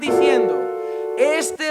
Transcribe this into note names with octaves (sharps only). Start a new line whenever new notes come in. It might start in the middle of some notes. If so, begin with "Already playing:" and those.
F4 F#4 A4 A#4 D5 F#5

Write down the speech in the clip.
diciendo, este